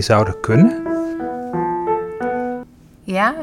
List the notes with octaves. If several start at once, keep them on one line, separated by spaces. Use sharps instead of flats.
A4
E4
E4
B3
F3
A4
B3